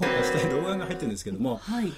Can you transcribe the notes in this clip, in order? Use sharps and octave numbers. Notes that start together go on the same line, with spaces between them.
F#3 A#3 C4 B4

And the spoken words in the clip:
下に老眼が入ってるんですけども、はい。